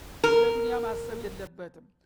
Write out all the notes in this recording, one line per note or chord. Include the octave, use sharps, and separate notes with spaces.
A#4